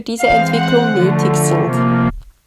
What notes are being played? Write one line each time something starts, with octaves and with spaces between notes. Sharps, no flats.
E3 G#3 C4 F5
F#5
D3 F3 A3
C3 F3 A#3